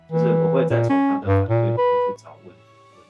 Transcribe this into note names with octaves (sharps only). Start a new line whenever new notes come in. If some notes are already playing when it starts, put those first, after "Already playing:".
E3
A#2
C#4
G2
A#2
B4